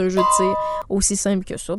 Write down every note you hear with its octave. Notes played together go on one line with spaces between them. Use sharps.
D#5 B5 C6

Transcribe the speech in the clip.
un jeu de tir aussi simple que ça.